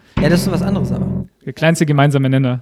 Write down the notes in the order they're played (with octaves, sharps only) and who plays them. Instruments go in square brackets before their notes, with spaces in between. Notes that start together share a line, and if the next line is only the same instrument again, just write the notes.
[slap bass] F1 F#3 G3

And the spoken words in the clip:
ja, das ist so was anderes aber. Der kleinste gemeinsame Nenner.